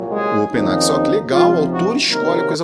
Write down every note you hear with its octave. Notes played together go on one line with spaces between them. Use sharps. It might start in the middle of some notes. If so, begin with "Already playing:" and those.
Already playing: C2 A#2 F#3
G#3 G#4
D#2 C#3 F3 C4 D#4
C#2 C3 F3 C4 D#4 F4
F#4
C3 D#3 F#3 A#3 C4 D#4 A#4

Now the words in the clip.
o Open Access. Ó, que legal, o autor escolhe coisa